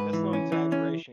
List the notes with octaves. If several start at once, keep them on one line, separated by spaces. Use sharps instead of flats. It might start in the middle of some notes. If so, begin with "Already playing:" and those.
Already playing: G#2 B4
E3
C#4
E3
C#4